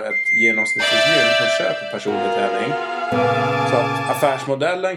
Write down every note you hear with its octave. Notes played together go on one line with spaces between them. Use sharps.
C7
D5 E5 G6
B3 F4 F#4 G#4 A#4 F5
A#2 C#3 B3 G#4 G#5 A5 D6